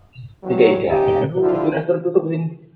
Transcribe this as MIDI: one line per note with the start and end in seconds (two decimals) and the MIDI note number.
0.44 0.80 40
0.44 0.80 43
0.44 0.80 54
0.89 1.21 61
0.89 1.21 63
0.89 1.21 67
1.41 1.71 50
1.41 1.71 53
1.41 1.71 55
1.41 1.71 64
1.41 1.71 65